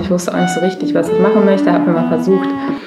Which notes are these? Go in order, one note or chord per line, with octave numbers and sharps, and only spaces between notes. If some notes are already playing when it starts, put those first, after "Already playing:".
F#5
D4
A4
D4
B3
C#4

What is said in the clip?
ich wusste auch nicht so richtig, was ich machen möchte. Habe mir mal versucht,